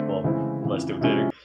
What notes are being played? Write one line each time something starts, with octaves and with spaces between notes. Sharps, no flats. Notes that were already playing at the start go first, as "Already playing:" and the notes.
Already playing: D3 A3 C4
C#3 E3 G#3 C4 E4
F2 C#3 E3
C3 F3 G#3 C#4 E4